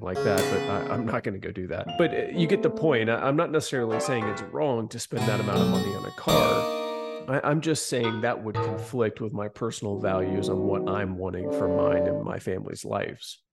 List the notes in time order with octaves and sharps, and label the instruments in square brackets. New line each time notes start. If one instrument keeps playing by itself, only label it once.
[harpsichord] C#3
[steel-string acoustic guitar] E2 B4
[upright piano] F2 F5 F7
[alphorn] A3 [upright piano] A#3 C4
[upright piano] F#4
C4 F#4 A4 C#5 D5 E5
G5 C6 D#6
F#1 G4 B4 C#6 A6 B6
[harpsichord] B2 E4
B1 A3
F#4
A#3 D4 D#4 D#5 C#6 D6
[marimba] F#4 A#5 D#6
[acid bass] A2 [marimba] A#4 A5 D#6
[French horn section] D#3 F#3 C4 D#4 F#4
D3 G3 C#4 A4 C5 D5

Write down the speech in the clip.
like that, but I, am not going to go do that. But uh, you get the point. I'm not necessarily saying it's wrong to spend that amount of money on a car. I'm just saying that would conflict with my personal values on what I'm wanting for mine and my family's lives.